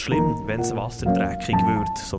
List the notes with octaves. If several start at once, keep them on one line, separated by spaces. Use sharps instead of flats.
D#3 A#3 A#5
A#2 F#5
F#3 A#3 C#4 F5
F#2 A5
A5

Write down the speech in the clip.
schlimm, wenn das Wasser dreckig wird, so